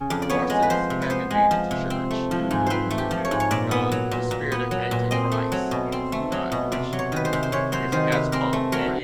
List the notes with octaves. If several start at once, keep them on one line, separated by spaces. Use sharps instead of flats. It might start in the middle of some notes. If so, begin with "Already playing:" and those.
Already playing: C#3
F2
D5
B3 C#5
G#3
B4
F3 C5
C3
B4
B3 C5
G#3
F3
C3
C4
A3
F3
G#2
C4 B4 C5
A3
G4
F3
C#5
G#2
C#5
A#2 D5
B3
F#3
A#2
A#2
B3
F#3
A#2
C4 D#5
A3
F#3
B2
C4
A3
F#3
B2
C3 D5
F#3
C#5
D#3 B4
C5
C3
C5
C3 C#5
F#3 C5
D#3 C5
C3 B4
C4 A#4
A3
F#3 A#4